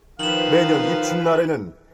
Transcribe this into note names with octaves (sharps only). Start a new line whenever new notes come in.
D#3 F3 B4 F5 E7 F#7